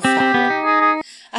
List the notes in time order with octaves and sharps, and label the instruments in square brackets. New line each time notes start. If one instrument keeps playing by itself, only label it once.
[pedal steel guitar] C4 [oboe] G4
[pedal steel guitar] C4
B3
D#4
[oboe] G#4
G#4